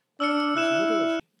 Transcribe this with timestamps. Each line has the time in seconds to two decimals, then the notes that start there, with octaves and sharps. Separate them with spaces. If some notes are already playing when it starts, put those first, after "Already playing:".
0.20 D4 E6 F6 C#7
0.56 E4 E6 F#6 E7